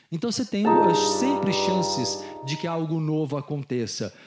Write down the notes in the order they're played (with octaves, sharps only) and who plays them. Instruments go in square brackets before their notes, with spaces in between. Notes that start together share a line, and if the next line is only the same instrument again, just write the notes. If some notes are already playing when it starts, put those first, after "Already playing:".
[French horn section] G2 [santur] D#4 A5 [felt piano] F4 G#4